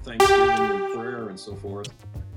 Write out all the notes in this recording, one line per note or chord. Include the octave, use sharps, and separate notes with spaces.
G4